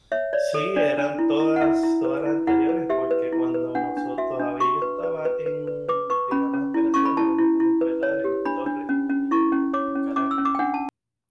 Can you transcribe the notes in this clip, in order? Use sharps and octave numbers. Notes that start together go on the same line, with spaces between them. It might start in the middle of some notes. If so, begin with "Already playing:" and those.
C#5 E5
C#5 D5
A4
D4 D5
D4
E4
E4
F#5
E4 E5
E4
B4
E4
E4 F#5
B4
G4 E5
B4
E4
B4
D4 F#5
D4
F#4 E5
D4
F#4 C#6
B4
B4
B4
B4
B4
B4 D6
B4 C#6
C#4 B5
C#4
E4
C#4 C#6
B5
E4 A5
E4
E4
B4
C#5
G4
D4 B5
D4
C#4
C#4
E4 C#6
C#4
C#5 D6
C#4
C#4 D6
E6
C#4
D6
G5
D4 F#5
A5